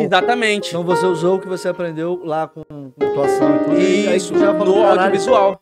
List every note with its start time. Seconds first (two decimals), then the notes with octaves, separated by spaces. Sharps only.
0.21 G#4
0.90 A#4
3.01 G#4
3.24 G4
3.41 D#4
3.46 D4
3.70 D4
4.34 F4
4.40 D#4
4.75 F4
5.10 G4
5.27 C5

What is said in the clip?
Exatamente. Então você usou o que você aprendeu lá com, com atuação e tudo. e aí Isso, tu já falou, no audiovisual.